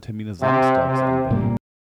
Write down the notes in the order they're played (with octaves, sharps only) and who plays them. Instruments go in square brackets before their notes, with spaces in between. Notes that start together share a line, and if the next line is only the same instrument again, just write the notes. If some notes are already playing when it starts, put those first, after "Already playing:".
[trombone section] C3
C3
[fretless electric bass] A#2 G3 A#3